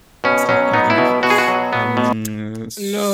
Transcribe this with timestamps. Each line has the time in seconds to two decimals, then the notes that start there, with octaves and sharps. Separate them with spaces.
0.24 B2 C#4
0.49 F#3 C#4
0.74 B3 D#4
0.90 E4
0.98 B2
1.23 B2 F#4
1.30 G#4
1.38 F#4
1.48 F#3
1.73 B3
1.97 B2